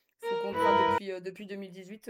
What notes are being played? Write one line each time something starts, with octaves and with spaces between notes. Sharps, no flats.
A#4
E4 A#4 B4